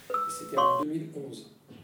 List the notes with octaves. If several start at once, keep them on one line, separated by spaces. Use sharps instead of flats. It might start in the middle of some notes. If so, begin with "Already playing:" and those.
B4 E6
F#4 C#5 F5 C6 C#6